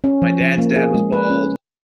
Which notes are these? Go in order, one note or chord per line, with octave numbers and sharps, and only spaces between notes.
C#4
F3
F3
A#3
G#4
G#3
B4
C#4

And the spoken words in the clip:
My dad's dad was bald.